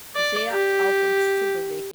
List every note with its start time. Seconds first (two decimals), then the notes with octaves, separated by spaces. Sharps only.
0.15 D5
0.50 G4